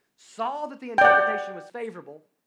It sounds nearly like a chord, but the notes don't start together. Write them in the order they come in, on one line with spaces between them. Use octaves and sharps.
G5 D5 F#5